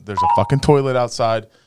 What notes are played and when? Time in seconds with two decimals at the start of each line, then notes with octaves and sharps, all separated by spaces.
0.17 B5
0.23 G#5
0.30 A#5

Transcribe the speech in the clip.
There's a fucking toilet outside.